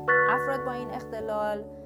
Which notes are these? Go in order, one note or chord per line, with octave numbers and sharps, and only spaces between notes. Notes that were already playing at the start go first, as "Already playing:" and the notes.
B4 C#6 F#6 A6 B6